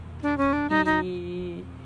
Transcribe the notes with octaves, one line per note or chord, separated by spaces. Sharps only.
D4
C#4
D4
D#4
D#4